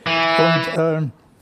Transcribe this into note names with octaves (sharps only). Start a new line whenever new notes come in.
E3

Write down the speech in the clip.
Und äh,